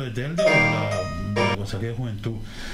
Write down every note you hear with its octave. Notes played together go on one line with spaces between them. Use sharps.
D#5
D#3 G3 A#3 F5
D#5
A#2 G3 A#3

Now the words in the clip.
de Telde o de la, de la Concejalía de Juventud.